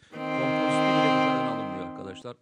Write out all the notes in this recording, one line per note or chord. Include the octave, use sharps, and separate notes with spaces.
D#3 C4